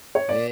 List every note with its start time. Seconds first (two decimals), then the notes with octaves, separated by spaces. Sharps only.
0.15 C#5
0.29 D5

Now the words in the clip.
Uh,